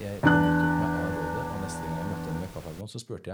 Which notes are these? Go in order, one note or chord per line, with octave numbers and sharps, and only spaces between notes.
E2 D4 F#6